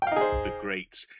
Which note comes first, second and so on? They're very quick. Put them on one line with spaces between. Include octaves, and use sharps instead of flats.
G5 F5 D#4 G#4 C5